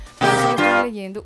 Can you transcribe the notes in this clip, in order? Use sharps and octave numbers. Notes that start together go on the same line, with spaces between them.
B2 A#3 G4
G2 F4